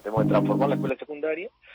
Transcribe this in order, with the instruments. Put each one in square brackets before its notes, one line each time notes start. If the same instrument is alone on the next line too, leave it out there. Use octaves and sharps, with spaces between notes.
[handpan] D3 G3 B3 D#4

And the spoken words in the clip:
Tenemos que transformar la escuela secundaria,